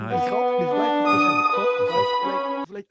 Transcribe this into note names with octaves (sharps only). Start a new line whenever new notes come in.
B3
D4
D#6
B4
B5
C#4